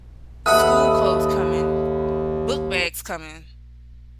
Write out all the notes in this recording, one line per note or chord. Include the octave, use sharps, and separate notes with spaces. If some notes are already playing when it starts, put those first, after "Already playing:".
D#2 A4 B4 D#5 E5 F#5 B5 D#6